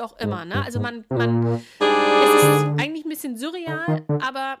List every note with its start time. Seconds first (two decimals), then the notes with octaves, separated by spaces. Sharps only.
0.23 G#2
0.54 G2
0.75 G#2
1.11 C3
1.17 A#2
1.79 G#2 G3 D4 G#4
2.42 D3
3.67 D3
3.88 D#3
4.09 D3